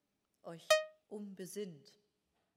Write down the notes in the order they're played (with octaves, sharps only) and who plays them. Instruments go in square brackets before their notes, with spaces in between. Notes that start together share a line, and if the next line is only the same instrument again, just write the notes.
[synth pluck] D#5